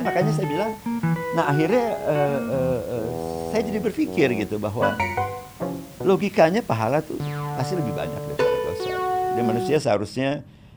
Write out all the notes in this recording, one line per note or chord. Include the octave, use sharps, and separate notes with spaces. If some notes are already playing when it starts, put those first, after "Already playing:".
F#4
D#3
A4
A#3
E3
B4
F#4
G#4
F#4
A#3
E2
E2
F#2
D3 B3 C#5 B5 F#6
F#2 F4 A#5 B6 C#7 D7
G2 B4 F#5 C6
C3 E3 F3 C#4
B2
D3
A4 B4
F#4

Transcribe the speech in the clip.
makanya saya bilang nah akhirnya eh, eh, eh, saya jadi berpikir gitu bahwa Hmm. logikanya pahala tuh pasti lebih banyak daripada dosa. Jadi Hmm. manusia seharusnya